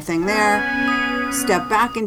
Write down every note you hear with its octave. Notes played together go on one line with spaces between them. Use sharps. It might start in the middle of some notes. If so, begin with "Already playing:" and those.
B3 C#4 B4 G#5
D#6